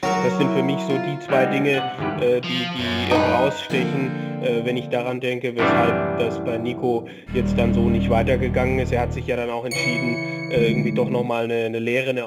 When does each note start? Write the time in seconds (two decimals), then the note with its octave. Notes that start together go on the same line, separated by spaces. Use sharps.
0.03 F#3 F#4 A#4 C#6
0.40 E4
0.90 F4
1.28 F3 G3 G#3 B3 C4 D#4
1.74 C3 F#5
1.98 G1 E2 G#2 G4 B4
2.44 F3
2.79 F#2
3.11 D#4 B4
3.70 D3 F3 A#3 C4 D4 A4
5.59 F#2 A2 C3 E3 G3 D4
7.29 D#1 G3
9.71 C#3 E3 C#7
10.56 D3 G#3 A3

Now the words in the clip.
Das sind für mich so die zwei Dinge, äh, die, die herausstechen, äh, wenn ich daran denke, weshalb das bei Nico jetzt dann so nicht weitergegangen ist. Er hat sich ja dann auch entschieden, äh, irgendwie doch nochmal eine, eine Lehre, eine